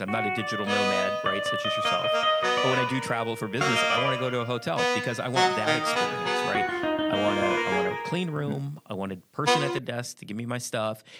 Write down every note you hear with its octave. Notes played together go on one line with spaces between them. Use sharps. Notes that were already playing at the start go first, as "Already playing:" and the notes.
F#4
D5
B3 D#5
D5
D5
D#5
A#3 D#5
D#5
A#3
D#5
F#3 B3 D#5
D5
B4
A#4
F#3 A#3 F5
D#5
D5
B4
D5
F5
B3
F#3 F#4 D#5
D#3 D#4
A#3
B3 G#4
F#3 B3
F#4
F4
D#4
D#4
A#3 D#4
F4
F4
B4
A#4
G#4
A#4
B3 F4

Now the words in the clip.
I'm not a digital nomad, right, such as yourself. But when I do travel for business, I want to go to a hotel because I want that experience, right? I want to I want a clean room. Mm-hmm. I want a person at the desk to give me my stuff,